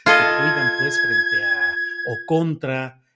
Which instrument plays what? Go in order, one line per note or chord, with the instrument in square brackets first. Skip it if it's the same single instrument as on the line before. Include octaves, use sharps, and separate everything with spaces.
[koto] F4 A4 D#5 [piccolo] G#6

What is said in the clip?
que cuidan pues frente a o contra